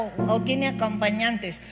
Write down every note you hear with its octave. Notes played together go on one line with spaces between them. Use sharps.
A#2 F#3 A3 F4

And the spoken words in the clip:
o, tiene acompañantes?